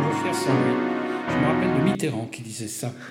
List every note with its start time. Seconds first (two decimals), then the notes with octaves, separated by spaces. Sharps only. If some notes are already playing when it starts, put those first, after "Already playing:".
Already playing: G#2 D#3 F#3 A#3 C#4 F4
0.09 F#4
0.48 C#3 F#3 B3 D4 D#4
1.27 E2 B2 F#3 B3 D#4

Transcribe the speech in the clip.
veut faire sans lui. Je me rappelle de Mitterrand qui disait ça.